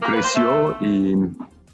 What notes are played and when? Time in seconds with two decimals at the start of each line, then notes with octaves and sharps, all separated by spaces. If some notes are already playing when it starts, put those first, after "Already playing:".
0.02 A#3
0.13 B4
0.24 C5
0.35 A3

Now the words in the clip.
creció y